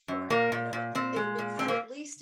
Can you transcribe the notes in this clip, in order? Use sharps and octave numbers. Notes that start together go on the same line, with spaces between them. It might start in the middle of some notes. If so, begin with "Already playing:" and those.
F#2
A#2 A#3
A#2
A#2
A#2 C4
G#3
A#2
A#2 C4
A#3